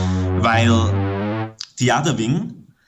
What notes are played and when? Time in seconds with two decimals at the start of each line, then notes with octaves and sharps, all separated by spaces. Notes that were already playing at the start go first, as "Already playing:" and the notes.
Already playing: F#2
0.54 G#2
0.65 G2
0.77 F#2
0.87 G2
1.21 G#2
1.32 A2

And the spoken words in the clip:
While the other wing,